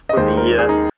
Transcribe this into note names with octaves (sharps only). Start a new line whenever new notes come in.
D#5
D#2 D#3 G#3 C5
A#4
G#4
D#4